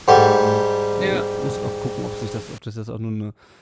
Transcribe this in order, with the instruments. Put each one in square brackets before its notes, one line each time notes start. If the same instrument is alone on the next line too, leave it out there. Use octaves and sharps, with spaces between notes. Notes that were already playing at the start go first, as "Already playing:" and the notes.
[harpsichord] G#2 G3 [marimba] A4 F#5 G5